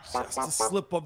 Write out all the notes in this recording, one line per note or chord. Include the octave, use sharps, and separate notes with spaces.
B2 B3
C3 C4
A2 A3